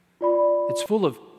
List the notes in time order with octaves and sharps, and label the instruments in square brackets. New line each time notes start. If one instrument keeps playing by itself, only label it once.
[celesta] F4 D5 B5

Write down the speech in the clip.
It's full of